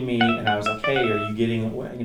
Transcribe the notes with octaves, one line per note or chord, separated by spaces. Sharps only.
F#5
E5
F#5
E5
D5
F#5
E5